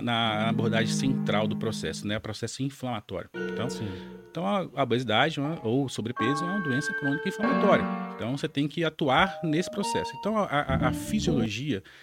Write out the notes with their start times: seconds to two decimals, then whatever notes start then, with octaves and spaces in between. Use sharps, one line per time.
0.25 D#3 G#3
3.34 B1 F4 A4 A#4 F5 F#6 F7
5.45 G#5
6.17 D4 A4 C#6 G6
7.43 F#3 G3 A#3 D5 G#5 C#6
9.11 G5
9.25 D#5
9.55 D#5
9.69 A#3
9.83 A#4 A#5
10.69 E2 A2
10.81 D4
11.08 C#2
11.25 D#1 A1 A3 B3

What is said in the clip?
na, abordagem central do processo, né? O processo inflamatório. Então, Sim. Então a, obesidade ou sobrepeso é uma doença crônica inflamatória. Então, você tem que atuar nesse processo. Então, a, a, a fisiologia